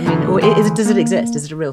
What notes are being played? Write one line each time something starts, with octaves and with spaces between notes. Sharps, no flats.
F#2 B2 D3 E3 A#5
D2 E3 E4 G#4 C5 G5
A#3